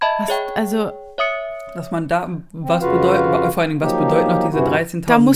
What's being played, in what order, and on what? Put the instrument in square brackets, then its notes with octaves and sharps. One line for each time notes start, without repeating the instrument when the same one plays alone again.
[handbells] D#5 E5 A5 B5 G#6
G#4 C#5 G5
C#5 E5 D#6 C#7
[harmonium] C4
F2 C#3 F4 F#4 B4 F5
F3 F#3 A#3 D#4 G4
G2 C3 E3 E4 F#4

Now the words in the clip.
Was, also Dass man da, was bedeutet, vor allen Dingen, was bedeuten noch diese da 13.000 muss